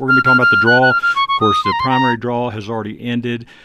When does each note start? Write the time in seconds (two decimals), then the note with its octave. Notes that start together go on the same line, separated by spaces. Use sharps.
0.08 F6
0.25 F6
0.41 F6
0.66 F#6
0.82 F#6
0.91 F6
1.03 F6
1.16 C#6
1.28 C#6
1.41 D#6
1.64 C6
1.72 A#5
1.80 C6
1.89 A#5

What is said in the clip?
We're going to be talking about the draw. Of course, the primary draw has already ended,